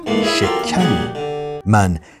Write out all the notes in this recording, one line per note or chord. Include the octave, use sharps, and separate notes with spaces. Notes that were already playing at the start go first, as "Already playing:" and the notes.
G#2 E3 A3 A#3
E4 G#4 C#5 E5
F#3 C4 F4 G4 A4 A#4
D#2
A#1 F#3 G3 G#4 F#5
D3